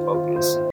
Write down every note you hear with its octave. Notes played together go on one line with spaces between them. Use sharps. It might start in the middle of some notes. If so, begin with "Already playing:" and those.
Already playing: D#3 F4 C5
F4
C5